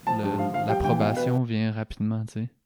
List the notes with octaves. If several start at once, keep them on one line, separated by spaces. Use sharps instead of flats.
F3 A5
G2
F3 F5
F3 F5
G3 G5
E3 G5
B2 F5
B4